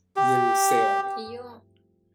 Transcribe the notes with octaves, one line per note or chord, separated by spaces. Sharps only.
G4